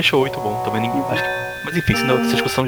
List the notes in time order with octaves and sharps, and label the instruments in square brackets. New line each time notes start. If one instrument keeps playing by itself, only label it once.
[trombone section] B2 F#3
[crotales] G6 A6 D#7
[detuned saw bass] A#3 [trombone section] G4 [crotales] E6 D7 F7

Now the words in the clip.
achou o 8 bom. Também ninguém. Acho que... Mas enfim, senão essa discussão